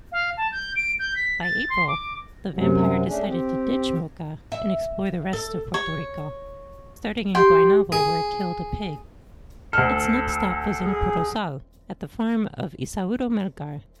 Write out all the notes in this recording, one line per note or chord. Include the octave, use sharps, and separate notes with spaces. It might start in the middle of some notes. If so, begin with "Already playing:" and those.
F5
A5
G6
D7
G6
B6
A6
C6
D6
F#2 C3 F#3
A3 C#4 D4 G#4
C4 G4
E5
A4
C#5
G4 G5 C6
G#4
D2 A4 F6
G#4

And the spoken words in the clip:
By April, the vampire decided to ditch Moca and explore the rest of Puerto Rico, starting in Guaynabo where it killed a pig. Its next stop was in Corozal, at the farm of Isauro Melgar,